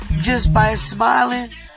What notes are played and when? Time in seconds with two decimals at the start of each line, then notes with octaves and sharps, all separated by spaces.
0.10 D#3
0.27 F3
0.45 D#3
0.55 C3
0.63 C#3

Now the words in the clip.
just by smiling,